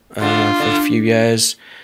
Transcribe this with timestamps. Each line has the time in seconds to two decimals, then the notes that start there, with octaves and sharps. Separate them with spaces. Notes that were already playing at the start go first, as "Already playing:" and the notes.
0.22 D3 F4
0.60 D3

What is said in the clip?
uh, for a few years,